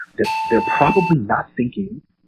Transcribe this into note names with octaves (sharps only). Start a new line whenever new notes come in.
A5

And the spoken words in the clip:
that they're probably not thinking